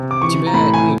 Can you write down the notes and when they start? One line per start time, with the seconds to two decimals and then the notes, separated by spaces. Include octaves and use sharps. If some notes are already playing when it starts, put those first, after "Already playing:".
Already playing: C3
0.11 D6
0.22 E3 C#6
0.47 A#5
0.54 A2 B5
0.74 G#5